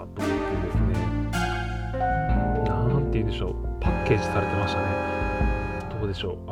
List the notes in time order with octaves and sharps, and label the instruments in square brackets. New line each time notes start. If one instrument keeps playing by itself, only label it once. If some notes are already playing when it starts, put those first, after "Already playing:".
[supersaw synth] A3 D4 D#4 G4
D4
F5 F#5 G#5 F6 G6
[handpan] F#5
D#3
G#3
A4
C#3
[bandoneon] G#2 F3 G3 G#5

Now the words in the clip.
と思ってですね。なんて言うんでしょう。パッケージされてましたね。どうでしょう。